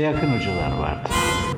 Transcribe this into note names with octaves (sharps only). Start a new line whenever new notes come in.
C3 F5
C2
D2 D#3 F3 B4 C6